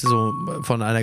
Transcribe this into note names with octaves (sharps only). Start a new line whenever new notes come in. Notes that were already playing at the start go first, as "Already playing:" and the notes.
C#6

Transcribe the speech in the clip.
so von einer